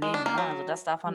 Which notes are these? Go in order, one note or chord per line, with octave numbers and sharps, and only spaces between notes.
G#3
D4
A#3
F#3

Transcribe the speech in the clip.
Leben. Ne? Also das darf man